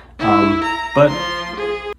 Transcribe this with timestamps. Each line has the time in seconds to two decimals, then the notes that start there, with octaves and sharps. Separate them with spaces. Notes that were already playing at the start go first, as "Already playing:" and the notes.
0.19 E4
0.63 A#5
1.08 F3 C6
1.55 G#4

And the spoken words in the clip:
Um, but